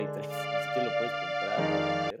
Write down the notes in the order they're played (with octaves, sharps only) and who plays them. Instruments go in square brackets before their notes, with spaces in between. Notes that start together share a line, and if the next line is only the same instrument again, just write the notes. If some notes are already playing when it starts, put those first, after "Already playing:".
Already playing: [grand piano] D3 G#3 D4
[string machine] D5 F5
D5 F5
[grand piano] F2 D#3 G#3 D#4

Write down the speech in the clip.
hay tres, ni siquiera lo puedes comprar o vender,